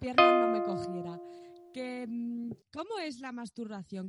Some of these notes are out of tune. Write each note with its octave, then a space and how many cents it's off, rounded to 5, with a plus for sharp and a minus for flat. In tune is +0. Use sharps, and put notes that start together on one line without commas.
F4 +0 D#5 +0